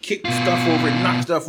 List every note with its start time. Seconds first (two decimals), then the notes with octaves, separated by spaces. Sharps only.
0.25 B2 F4